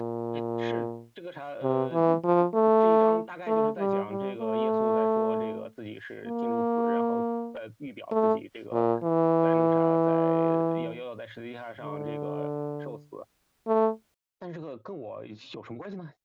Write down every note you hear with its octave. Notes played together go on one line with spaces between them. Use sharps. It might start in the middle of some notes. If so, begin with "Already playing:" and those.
Already playing: A#2
C3
E3
F3
A3
A3
G3
G3
A3
A#3
A3
A#2
E3
D3
A3